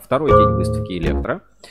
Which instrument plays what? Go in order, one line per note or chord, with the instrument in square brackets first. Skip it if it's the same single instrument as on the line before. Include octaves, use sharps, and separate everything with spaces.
[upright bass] D#2 A2 [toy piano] G#4 C5 D6
[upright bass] C#2 F4